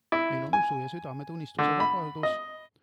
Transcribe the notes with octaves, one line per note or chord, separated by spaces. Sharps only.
E4
G#5
D3
B5
D#5